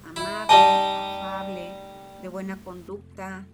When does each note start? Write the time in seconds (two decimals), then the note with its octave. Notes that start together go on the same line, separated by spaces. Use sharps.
0.16 E4
0.49 G3 D#4 D#5 A5